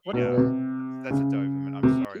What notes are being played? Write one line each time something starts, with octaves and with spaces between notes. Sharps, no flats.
B2
B2
C3
C#3
C3